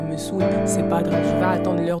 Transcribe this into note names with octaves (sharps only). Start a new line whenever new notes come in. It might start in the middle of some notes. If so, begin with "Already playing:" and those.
Already playing: A2 E3 G3 B3 D4
A2 E3 G3 B3 D4
A2 E3 G3 B3 D4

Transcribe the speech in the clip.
me saoule, c'est pas grave. Je vais attendre l'heure